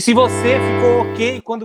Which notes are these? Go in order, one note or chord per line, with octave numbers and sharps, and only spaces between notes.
G2 E4 A4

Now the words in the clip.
se você ficou ok quando